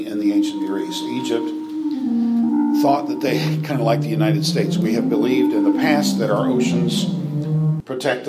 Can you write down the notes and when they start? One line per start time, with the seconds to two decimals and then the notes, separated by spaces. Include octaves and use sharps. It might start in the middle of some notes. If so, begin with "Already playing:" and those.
0.18 D#4
0.29 D4
0.41 D#4
1.73 D#4
1.82 D4
1.93 C4
2.02 A#3
2.43 D#4
2.50 D4
2.89 D#4
3.03 D#4
3.15 D4
3.28 D#3
3.41 D#3
3.67 D3
4.05 D#3
4.39 D#3
4.44 F3
4.54 D#3
4.63 F3
4.74 G#3
4.83 A#3
4.96 C4
5.09 D4
5.22 D#4
5.35 D4
5.47 D#4
5.60 D4
5.74 C4
5.86 G#3
5.99 G3
6.19 D3
6.28 D#3
6.37 C4
6.51 A#3
6.63 F3
6.77 D#3
6.88 G#3
6.94 G3
7.01 F3
7.08 D#3
7.15 D3
7.28 D3
7.41 D#3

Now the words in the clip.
in the ancient Near East. Egypt thought that they, kind of like the United States, we have believed in the past that our oceans protect